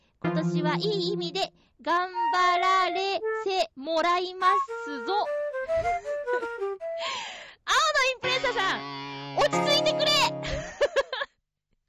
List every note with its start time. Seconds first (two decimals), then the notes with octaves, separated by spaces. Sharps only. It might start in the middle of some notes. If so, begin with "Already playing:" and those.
0.24 E3 F3 F4
2.14 A#5
2.38 F5
3.21 A4
4.41 C#6
4.68 A#4
5.23 D5
5.52 C5
5.67 E5
5.82 F5
6.04 D5
6.25 B4
6.40 A#4
6.59 G4
6.80 E5
8.24 C#3 F#4
9.53 F3 D#4 G#4